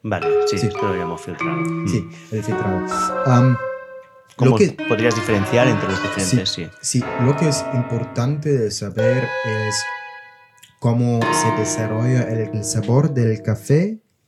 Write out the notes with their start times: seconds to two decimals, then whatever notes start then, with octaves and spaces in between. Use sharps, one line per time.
0.22 G#4 F#5
0.75 G4 F5 B5
1.40 E3 E4 F4
2.37 D#4
2.51 F#3 F#4
2.91 E6
3.09 C5 C#5
4.78 D#4
4.99 A#2
5.11 F4
5.28 B2
5.42 F#3
5.60 D3
5.72 A3
5.89 B4
6.03 D#5
7.01 F#2 C3 A3 B3 D#5 E5
8.99 B4 C5 G#5
11.21 D#3 F#3 F4 F#4 E5 A#5